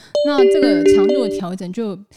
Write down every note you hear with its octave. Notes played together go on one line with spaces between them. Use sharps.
D5
G4
D4
G4
D5